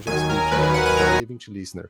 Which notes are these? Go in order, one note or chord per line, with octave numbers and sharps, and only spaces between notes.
D#2 D#3 F#3 G#5
A#4
D#2 D#3 F#3 B4
B4
F#5
G#5
D#3 F#3 A#5